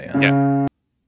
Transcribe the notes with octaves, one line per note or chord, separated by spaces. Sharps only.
C#3